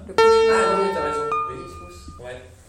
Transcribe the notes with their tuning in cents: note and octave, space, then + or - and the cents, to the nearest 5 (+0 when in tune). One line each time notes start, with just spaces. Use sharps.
A4 +35
D#6 -45